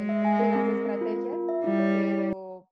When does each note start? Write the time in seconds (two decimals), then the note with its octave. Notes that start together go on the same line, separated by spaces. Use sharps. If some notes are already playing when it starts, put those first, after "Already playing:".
Already playing: G#3
0.09 E5
0.25 G#5
0.39 A#4
0.55 C4
0.71 A#4
0.86 C4
1.01 F4
1.17 A#4
1.33 F4
1.49 E5
1.64 G3 E4
1.79 C#5
1.95 E4
2.10 C#5